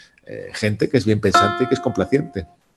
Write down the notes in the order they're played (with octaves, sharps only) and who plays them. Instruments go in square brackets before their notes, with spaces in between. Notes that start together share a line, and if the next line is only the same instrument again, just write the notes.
[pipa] F4 [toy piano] E6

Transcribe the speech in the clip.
eh, gente que es bien pensante y que es complaciente.